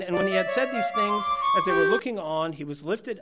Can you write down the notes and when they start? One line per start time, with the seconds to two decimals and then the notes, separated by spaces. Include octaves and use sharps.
0.13 D5
0.31 E5
0.47 C#5
0.74 F5
0.94 D6
1.09 C6
1.25 D6
1.41 C#6
1.68 G4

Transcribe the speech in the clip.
And when he had said these things, as they were looking on, he was lifted